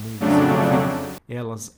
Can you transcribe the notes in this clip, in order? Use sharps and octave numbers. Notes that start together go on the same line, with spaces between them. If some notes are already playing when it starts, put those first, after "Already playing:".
F2 C#3 F#3 A3 D4